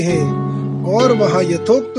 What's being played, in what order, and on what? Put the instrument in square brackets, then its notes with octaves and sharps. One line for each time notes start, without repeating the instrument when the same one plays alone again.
[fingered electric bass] G2 C#3 G#3 [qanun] F#4
[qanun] F4 F#5 C6 [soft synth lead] A4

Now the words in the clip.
हैं और वहाँ यथोक्त